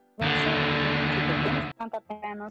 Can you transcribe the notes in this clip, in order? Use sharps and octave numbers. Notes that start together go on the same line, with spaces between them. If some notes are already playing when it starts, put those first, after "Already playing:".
D#2 D3